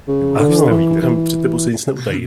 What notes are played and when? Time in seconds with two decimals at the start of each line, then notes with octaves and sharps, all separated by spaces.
0.08 C#3
0.39 D3
0.71 E3
1.02 E3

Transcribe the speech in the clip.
Nebo ano, koukám, před tebou se nic neutají.